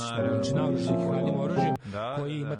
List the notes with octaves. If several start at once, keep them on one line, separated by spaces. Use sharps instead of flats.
A#2 G3 C4 C#5
C#3 F3 C4
F3 A#3 C#4 E5
F3 G#3 C#4
C3 G3 C4 G5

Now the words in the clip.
Naravno, Znači, naoružali koji hladnim je- oružjem, Da, koji da, ima da.